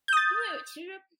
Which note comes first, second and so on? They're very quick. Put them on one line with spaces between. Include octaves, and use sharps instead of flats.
G6 D#6 A6